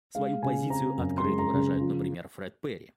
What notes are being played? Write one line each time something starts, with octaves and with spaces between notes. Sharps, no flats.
G#3 F5
C#3 G#5
C4 A#5
F#2
C6
G#3
A#5
C#3
F3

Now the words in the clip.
Свою позицию открыто выражают, например, Фред Перри.